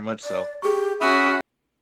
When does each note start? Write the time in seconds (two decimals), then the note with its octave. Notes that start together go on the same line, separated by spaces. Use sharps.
0.24 D5
0.62 G4 G#4 C#6
1.01 C#4 F#4 E5 B5 D#6